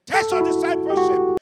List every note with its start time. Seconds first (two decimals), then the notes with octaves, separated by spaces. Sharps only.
0.14 A4
0.32 F#4
0.41 E4
0.90 G4
0.97 F#4